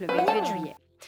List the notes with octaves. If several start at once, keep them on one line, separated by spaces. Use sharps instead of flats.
B4
F#5
A5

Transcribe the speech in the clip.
le 28 Voyons. juillet.